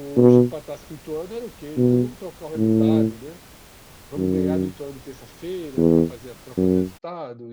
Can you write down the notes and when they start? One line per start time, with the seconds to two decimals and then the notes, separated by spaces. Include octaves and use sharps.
0.17 B2
1.77 B2
2.57 A2
4.17 F#2
5.77 E2
6.57 F#2